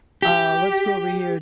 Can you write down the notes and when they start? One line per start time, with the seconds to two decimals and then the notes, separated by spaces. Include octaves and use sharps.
0.22 G4